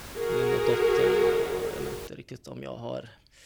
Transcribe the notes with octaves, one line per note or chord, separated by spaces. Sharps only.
F#4 G#4 A#4